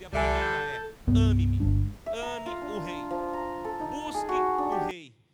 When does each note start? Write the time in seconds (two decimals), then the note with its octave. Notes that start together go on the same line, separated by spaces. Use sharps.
0.13 C2 D3 G3 A4 E5 G#5
0.42 G6
1.07 C2 G2 B3
1.60 G1 G#3 D4
2.06 E5
2.22 A#5
2.46 F4
2.61 D4
3.10 F3
3.33 A#5
3.65 A4
3.80 D#4
4.14 G#4
4.29 F#4
4.58 D4
4.72 G4